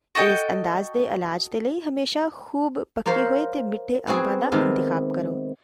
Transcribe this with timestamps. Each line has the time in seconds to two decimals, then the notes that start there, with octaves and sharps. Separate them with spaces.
0.15 F#4 A4 D#5 G5
3.06 A#3 F4 A#4 C5 C#5
4.07 B3 C4 F#4 G#4
4.52 C3 D#3 G#3 B3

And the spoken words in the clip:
ਇਸ ਅੰਦਾਜ਼ ਦੇ ਇਲਾਜ ਦੇ ਲਈ ਹਮੇਸ਼ਾ ਖੂਬ ਪੱਕੇ ਹੋਏ ਤੇ ਮਿੱਠੇ ਅੰਬਾਂ ਦਾ ਇੰਤਖਾਬ ਕਰੋ